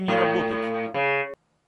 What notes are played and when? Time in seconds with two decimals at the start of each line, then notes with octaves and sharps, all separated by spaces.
0.08 A2
0.94 C#3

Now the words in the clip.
мне работать.